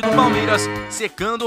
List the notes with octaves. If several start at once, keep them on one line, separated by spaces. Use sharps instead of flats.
A3
D3
G#2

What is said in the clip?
e do Palmeiras, secando